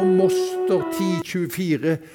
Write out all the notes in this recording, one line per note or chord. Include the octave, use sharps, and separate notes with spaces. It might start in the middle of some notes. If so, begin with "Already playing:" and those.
Already playing: F#4
F#4
E4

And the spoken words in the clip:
og Moster 1024